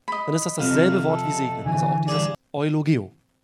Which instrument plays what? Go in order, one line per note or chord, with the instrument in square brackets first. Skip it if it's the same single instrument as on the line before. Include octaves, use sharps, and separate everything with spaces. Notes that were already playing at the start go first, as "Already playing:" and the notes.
[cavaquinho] D#5 B5
[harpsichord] F2 C3 [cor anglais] F5
[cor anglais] A4
[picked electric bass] D3 E3 [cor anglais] G#5
[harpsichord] G2 G#4 [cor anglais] D5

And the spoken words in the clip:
dann ist das dasselbe Wort wie segnen, also auch dieses Eulogeo.